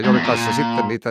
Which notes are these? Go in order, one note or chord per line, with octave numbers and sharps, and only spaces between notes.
G#2
E2
A#2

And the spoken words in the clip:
joiden kanssa sitten niitä